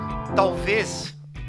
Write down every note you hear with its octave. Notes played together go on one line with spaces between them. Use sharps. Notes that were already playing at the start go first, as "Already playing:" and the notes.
Already playing: D2 D3 A3 B5 D6
F2 C3 F3 C4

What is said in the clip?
Talvez